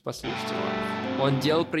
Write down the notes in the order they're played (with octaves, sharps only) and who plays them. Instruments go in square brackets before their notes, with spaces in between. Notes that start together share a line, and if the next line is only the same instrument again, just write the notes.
[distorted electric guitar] G2 B2 [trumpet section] A3
[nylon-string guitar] G3 F#4 G4
C4